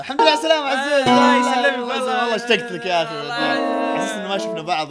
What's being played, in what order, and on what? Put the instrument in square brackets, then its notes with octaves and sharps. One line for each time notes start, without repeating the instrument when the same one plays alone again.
[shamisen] A#4
[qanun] B3 F#5 B5
[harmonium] A#3 C4 D#4 C#5
A3 E4